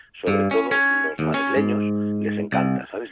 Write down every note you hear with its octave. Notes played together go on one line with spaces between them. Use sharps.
G2
C#4
C#4
D#2
C#4
G#2
C2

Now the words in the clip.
sobre todo los madrileños, les encanta, ¿sabes?